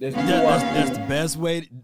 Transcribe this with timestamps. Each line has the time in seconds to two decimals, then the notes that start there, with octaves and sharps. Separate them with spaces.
0.12 D#2 B3 C#4 F5